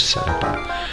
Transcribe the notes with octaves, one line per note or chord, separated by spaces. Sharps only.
C#5 F#5
E4 G#4 A#4 B4 G5
D4 F4 G4 G#4 D#5 E5
F5 D6 C7
F4 G5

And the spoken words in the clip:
szerepe.